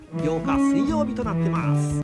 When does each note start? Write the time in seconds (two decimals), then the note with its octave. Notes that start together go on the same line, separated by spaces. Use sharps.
0.12 E3
0.48 C#4
0.89 A2
1.29 E3
1.67 D3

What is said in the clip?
8日水曜日となってます。